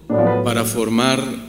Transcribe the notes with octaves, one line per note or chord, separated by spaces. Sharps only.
A2 F#3 B3 D4
F3 F4
B3 B4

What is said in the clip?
para formar